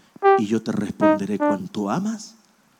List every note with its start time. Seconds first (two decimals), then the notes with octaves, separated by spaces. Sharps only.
0.24 G4
1.02 D#4
1.40 D4